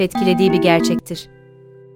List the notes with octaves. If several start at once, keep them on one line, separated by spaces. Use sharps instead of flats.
A#3 G5
E4 G4
A#3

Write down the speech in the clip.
etkilediği bir gerçektir.